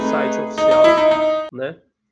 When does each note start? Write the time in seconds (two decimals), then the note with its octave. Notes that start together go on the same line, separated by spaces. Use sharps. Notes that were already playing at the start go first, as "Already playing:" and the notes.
Already playing: A3 C4 D#4 G#4 B4
0.58 D#4
0.71 D#4
0.84 E4
0.97 D#4
1.11 D#4